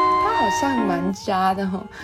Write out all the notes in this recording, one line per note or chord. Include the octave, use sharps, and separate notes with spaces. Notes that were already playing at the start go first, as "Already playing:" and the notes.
Already playing: D#4 F#4 C6
A#5
C#4 F4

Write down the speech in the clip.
他好像蛮渣的哦，